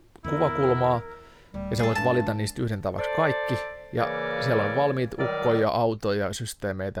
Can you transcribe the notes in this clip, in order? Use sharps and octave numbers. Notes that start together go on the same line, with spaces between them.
E2 D3 B3 E4 A#4
D1 G3
G#2 C3 G#4 A4
G2 A5
A4 C5 D5
C#3 E3 A#3 A#4 C#5 D5
C#2 D#3 F#3 G3 A#4 D5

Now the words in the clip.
kuvakulmaa, ja sä voit valita niistä yhden tavaksi kaikki, ja siellä on valmiit ukkoja, autoja, systeemeitä,